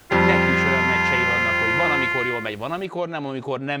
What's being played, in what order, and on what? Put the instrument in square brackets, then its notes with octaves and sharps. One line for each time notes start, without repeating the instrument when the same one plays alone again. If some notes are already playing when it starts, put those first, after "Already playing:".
[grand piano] F2 G3 [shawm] F4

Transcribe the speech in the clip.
neki is olyan meccsei vannak, hogy van, amikor jól megy, van, amikor nem, amikor nem